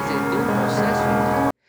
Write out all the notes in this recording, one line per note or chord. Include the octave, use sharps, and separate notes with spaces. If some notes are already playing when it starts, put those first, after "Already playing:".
Already playing: G#1 C#3 C#4
C#3
A#3
E1
G#3
E1
E1 G#3
C#3
A#3
C#3
C#4